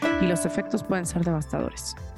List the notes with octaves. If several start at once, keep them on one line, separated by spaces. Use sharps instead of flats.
D4 E4 E5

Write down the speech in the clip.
y los efectos pueden ser devastadores